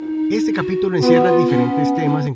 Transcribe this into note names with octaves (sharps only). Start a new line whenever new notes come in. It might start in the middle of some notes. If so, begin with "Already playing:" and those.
Already playing: D#4
F#4
B3 F4
F#4
F4
B3 C#4
D#4
C#4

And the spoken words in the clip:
Este capítulo encierra diferentes temas en